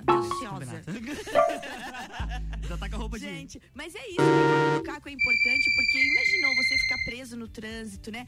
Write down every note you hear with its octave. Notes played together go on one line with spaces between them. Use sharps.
F4 G#5 A5 C#6 E6
C#6
D5 E5 F5 D6
G#1
D3 E4 F#4 G4 A#4
D7
C7